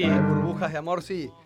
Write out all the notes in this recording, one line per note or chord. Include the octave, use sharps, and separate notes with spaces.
G2 D3 D#3